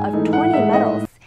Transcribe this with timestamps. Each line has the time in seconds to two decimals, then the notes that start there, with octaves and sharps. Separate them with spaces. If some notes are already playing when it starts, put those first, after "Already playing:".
Already playing: G#2 G#5
0.13 E3 A3 D#4
0.33 A2 F#5
0.53 G#3 D#4 E5
0.73 A2 D#5